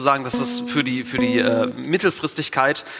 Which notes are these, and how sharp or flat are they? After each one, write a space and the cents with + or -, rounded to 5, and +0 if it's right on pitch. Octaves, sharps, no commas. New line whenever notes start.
B3 -25
B3 +20